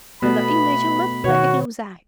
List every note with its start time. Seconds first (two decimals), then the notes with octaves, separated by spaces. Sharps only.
0.22 B2 A3 B3 B5
1.24 B2 D#3 F#4 C#5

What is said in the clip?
là lợi ích ngay trước mắt lợi ích lâu dài.